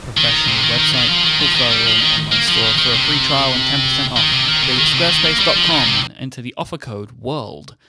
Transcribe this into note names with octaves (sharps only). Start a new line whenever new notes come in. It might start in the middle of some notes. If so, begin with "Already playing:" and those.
D#3
C3
D#3
D#3
D#3
F3
D#3
F3
D#3
G3
F3
D#3
A#3
F3
D#3
D#3
C3
D#3
C3
D#3
C3
D#3
C3
D#3
A#3
G3
F3
D#3
C3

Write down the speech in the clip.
professional website, portfolio, and online store. For a free trial and 10% off, visit squarespace.com and enter the offer code WORLD